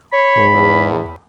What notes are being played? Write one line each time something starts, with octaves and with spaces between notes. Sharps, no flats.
C#5 B5
E2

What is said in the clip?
Och,